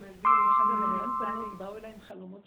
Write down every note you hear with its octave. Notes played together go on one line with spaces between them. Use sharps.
C6 D6 E6